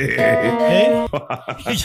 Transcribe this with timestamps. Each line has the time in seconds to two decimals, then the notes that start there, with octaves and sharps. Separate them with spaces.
0.18 B3 E5
0.45 A#3
0.59 D#5
0.72 A#3
0.89 A#3